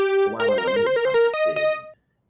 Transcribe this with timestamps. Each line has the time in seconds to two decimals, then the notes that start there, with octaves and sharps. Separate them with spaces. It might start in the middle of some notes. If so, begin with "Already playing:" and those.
Already playing: G4
0.40 A#4
0.49 C5
0.58 A#4
0.67 C5
0.76 A#4
0.87 C5
0.96 A#4
1.05 C5
1.14 A#4
1.34 D#5
1.56 D#5